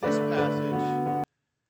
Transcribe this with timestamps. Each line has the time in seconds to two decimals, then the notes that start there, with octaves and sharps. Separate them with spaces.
0.03 D3 A3 D4 B4 D5
0.36 D3 A3 D4 B4 D5
0.71 D3 B3 F#4
1.06 D3 B3 F#4